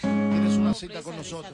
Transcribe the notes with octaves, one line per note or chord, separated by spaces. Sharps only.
G#2 C#4
G#2